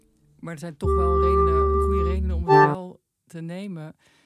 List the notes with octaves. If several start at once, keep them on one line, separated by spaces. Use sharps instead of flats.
D2 G4
D3 G4 A5